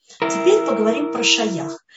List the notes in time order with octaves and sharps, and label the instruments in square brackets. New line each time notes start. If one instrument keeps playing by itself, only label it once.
[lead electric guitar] E4 A#4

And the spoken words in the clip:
Теперь поговорим про шаях.